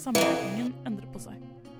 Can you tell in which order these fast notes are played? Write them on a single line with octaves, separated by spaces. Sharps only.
E3 F#3 F2